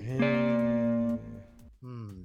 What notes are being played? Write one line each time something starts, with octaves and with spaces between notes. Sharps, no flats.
A#3 D5